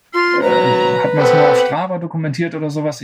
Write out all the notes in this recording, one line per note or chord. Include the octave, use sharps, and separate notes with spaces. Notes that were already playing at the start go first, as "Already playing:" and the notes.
F4 C6 F6
F#3 B4 A#5
B3 C4 G4 A4 F#5